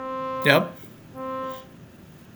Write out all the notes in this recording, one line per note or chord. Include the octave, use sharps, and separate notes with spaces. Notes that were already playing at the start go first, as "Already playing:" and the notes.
Already playing: C4
C4